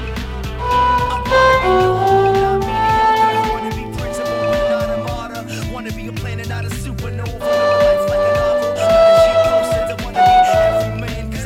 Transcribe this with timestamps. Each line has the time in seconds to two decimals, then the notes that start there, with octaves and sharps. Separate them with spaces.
0.62 B4
1.30 C5
1.64 F#4
1.98 G4
2.66 A4
4.02 D5
7.43 D5
8.11 D5
8.79 E5
10.15 F#5
10.49 E5